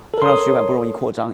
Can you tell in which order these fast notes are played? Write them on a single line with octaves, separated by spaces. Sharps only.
A4 A#4 C6 D#6 C#5